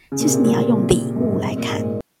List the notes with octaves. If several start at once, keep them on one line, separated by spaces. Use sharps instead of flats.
C#3
A#2
C3
A#2
C3
F#2
G#2
C3
A#2
G#2
A#2